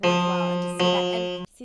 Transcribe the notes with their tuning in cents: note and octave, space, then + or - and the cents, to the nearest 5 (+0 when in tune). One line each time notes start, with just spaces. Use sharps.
F3 +20
F3 +45